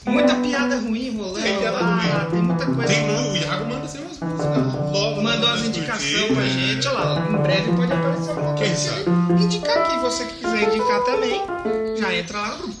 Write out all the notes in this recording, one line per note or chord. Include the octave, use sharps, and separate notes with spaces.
B3
D4
C4
B3
B3
G3
F3
D3
E3
F3
E3
C3
D3
E3
D3
C3
D3
C3
D3
E3
D3
E3
F3
E3
E3
D3
F3
F3
D4
E4
F4
A4
B4
B4
A4
G4
F4
A3